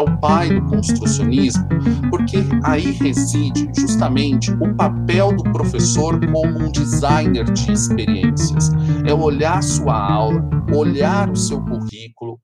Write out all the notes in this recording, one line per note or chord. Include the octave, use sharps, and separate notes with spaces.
F#1 E3
F#1
G3
C#3
G3
E2
F#1 G#3
F#1 A#3
C#3 A3
E2 A#3
F#1 G3
F#1 F#3
C#3 E3
E2 A#3
F#1 B3
F#1 A#3
C#3 G#3
E2 A#3
A#1 C4
A#2 C#4
A#1 C#4
A#2 C#4
A#1 D4
A#2
D4
A#1
C#4
A#2
A3
A#1 A#3
A#2 A3
A#1 A3
A#2 G3
A#1 G#3
A#2 G3
A#1
A#2 G#3
C2 G3
A#2 G#3
C2 F#3
A#2 F3
C2 F3
A#2 E3
E3
C2 D#3
A#2 E3
C2 D#3
A#2 D3
C2 D#3
A#2 E3
C2 F#3
A#2
G3
C2
G#3
A#2
F1 A3
F1 A3
D3 A#3
D#2 E3
F1 D#3
F1
D3
D#2
F1
F1
D3
D#2
F1 D3
F1
D#3
D3
E3
D#2
A1 D3
A2 E3
A1 F3
A2 F#3
A1
A2
A1
A2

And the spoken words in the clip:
o pai do construcionismo, porque aí reside justamente o papel do professor como um designer de experiências. É olhar sua aula, olhar o seu currículo,